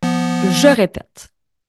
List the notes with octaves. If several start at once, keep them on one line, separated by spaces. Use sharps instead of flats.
F3 B3